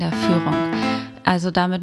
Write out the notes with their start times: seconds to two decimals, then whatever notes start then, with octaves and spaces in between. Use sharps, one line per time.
0.12 A2
0.23 E4
0.32 E3
0.52 E3 E4
0.73 A2
0.82 C4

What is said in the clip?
der Führung. Also damit